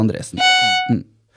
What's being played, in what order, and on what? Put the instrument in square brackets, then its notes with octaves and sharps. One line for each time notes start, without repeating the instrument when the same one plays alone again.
[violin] F#5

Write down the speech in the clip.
Andresen. Mm.